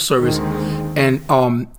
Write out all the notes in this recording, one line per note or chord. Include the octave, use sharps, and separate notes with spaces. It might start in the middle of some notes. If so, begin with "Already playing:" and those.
D#2 D3 D#3 G#3 C4